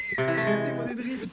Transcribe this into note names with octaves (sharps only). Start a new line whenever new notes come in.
C3
E3
A3
G#3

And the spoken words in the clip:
Des fois des drifts.